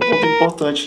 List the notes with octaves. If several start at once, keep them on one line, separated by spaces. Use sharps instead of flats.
B4
B4
A#4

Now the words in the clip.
ponto importante